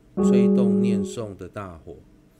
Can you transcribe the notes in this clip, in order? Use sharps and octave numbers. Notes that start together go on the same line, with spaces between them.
G3 F#4 G#4